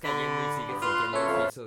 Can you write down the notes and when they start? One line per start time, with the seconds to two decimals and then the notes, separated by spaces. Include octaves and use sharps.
0.04 D3 B5
0.67 G2 B3 G4
0.82 F4 B4 C6 F#6
1.13 C#3 C#4 A4 C#5 E5
1.28 F2 F5